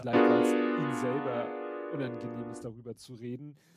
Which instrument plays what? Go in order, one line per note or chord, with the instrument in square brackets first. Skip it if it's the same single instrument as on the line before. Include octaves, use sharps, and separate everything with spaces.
[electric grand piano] B3 D4 F4 F#4 G#4 A#4